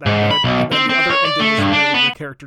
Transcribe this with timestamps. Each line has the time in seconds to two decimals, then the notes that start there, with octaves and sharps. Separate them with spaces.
0.06 G#2
0.31 B5
0.44 B1
0.72 C4
0.90 C4
1.10 C#5
1.25 D5
1.40 A3
1.58 G2
1.73 D4
1.94 B3